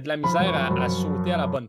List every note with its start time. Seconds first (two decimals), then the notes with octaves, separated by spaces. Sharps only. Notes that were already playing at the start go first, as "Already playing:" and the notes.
0.23 F3 B5
0.39 F#2
0.47 C#6
0.55 F3
0.70 F#2